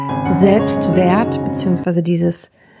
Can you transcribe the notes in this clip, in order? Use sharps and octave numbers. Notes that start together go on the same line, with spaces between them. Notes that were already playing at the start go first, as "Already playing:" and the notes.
Already playing: C#3 B5
G#1 G#5
F#2 F#5
G#3 D#5
C#3 C#5
G#1 D#4
F#2 F#4
G#3 D#4
C#3 F#4
G#1 G#4